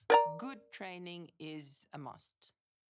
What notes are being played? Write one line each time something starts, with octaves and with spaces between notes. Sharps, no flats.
A#4 D5 A#5